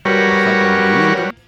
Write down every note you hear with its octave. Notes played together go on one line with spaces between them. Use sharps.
G3 F#4 A#4 B4 C#5